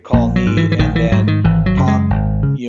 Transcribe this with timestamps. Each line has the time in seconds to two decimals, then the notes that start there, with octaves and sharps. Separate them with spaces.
0.13 A#1 A#3
0.36 F#3
0.46 G#2
0.57 E3
0.72 E3
0.79 A#1 D#3
0.96 E3
1.12 G#2 F#3
1.28 D#3
1.44 G#1 E3
1.66 F#3
1.77 F#2 C#3
1.88 G#3
2.10 G#1
2.43 C#3